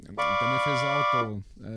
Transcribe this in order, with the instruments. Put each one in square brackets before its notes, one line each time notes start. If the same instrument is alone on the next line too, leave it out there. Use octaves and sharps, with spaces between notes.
[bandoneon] D5 F5 B5 C#6 D6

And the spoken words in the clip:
também fez auto,